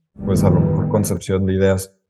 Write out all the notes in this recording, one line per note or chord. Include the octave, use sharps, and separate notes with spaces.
G1 A2 D#3 E3 G3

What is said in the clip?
pues, a lo mejor concepción de ideas.